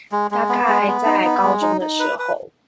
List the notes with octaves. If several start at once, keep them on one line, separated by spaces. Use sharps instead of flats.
G#3
G#3
B3
G#3
B3
D#4
B3
G#3
D#4
D#4
B4
B4